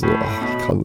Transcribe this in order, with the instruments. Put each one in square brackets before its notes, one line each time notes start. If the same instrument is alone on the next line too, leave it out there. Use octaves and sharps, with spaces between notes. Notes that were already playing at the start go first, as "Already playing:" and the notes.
[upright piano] A2 [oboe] B5
[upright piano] A2
B2